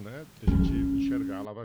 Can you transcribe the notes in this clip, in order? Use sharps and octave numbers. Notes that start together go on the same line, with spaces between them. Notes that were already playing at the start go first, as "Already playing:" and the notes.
C#4